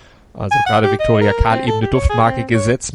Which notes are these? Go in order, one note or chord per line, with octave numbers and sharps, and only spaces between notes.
G#5
F#5
G4
D#5
A#4
C4
A4
G4
C#5
G#4
C4
C#5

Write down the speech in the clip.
Also gerade Viktoria Karl eben eine Duftmarke gesetzt.